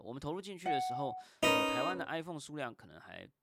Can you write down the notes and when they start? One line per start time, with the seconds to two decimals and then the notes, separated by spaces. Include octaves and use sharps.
0.66 F#5
1.43 C#4 D#4 A#4 B4